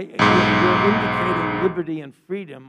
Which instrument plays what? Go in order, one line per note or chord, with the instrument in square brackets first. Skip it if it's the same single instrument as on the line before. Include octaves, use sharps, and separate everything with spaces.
[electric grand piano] B1 G#2